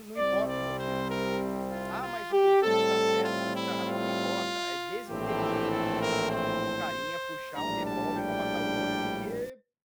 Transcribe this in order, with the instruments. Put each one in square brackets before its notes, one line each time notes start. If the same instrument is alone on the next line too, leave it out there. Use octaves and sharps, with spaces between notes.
[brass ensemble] C2 C3 G3 C4 D5
D5
C5
A#4
F4
F4
G4
A2 G3 C4 A4
F4
E4
F4
A#1 A2 E3 A3 C4 G4
A4
A#4
C5
A#1 A2 G3 D4 A#5
A5
G5